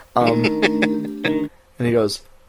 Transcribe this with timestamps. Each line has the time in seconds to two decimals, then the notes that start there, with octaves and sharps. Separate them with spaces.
0.21 D#3 A3
0.39 D4
0.56 A3
0.74 D4
0.91 G4
1.08 D4
1.25 D#3 D4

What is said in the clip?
Um, and he goes,